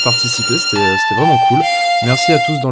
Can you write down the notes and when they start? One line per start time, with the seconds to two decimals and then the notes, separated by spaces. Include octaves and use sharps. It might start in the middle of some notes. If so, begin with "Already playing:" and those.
Already playing: F6
0.35 F6
0.78 A5
1.21 G5
1.63 F5
2.06 F5